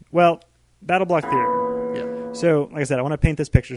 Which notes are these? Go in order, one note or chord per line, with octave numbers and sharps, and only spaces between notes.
A#2 C#3 E3 B3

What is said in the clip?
Well, Battle Block Theater. Yeah. So, like I said, I want to paint this picture.